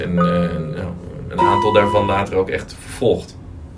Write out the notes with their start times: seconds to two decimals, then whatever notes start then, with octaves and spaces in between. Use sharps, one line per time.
0.17 C5 D#6
1.39 F4 A#5 B5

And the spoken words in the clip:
En eh, nou, een aantal daarvan later ook echt vervolgd.